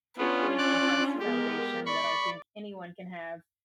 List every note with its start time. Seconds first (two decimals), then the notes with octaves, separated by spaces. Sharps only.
0.17 B3 C#4 D4 F4
0.58 D5 D6 F#6
1.19 G#3 B3 G4 A#4
1.86 D5 B5 C#6